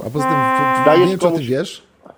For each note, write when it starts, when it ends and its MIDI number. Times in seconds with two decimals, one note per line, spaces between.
0.18 1.14 60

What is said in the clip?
No, A poza tym, w, nie wiem, czy o tym wiesz.